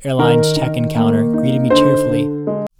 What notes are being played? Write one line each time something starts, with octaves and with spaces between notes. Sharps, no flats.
D#3 A#4
D#3
A#3
D#4
D3 C5
D3
G#3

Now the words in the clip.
Airlines check-in counter greeted me cheerfully.